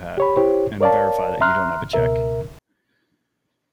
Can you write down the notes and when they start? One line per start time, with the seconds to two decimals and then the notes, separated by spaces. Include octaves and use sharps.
0.18 G4 C#5 B5
0.36 E4 G4 C5 C#5
0.81 A#4 C#5 D5 F5 A5
1.41 E5 A#5 C6 F6 F#6
1.93 C#2 B2 A#4 E5